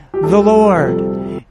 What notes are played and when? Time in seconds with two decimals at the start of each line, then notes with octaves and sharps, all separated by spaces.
0.14 G4
0.23 D2 D3 G3 A4
0.75 F2 C3 G3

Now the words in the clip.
the Lord.